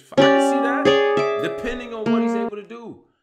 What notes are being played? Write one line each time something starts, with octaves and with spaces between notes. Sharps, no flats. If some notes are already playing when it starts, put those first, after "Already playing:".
C#4 G4 D5
G#4 C#5 D5
E5 D6
A#3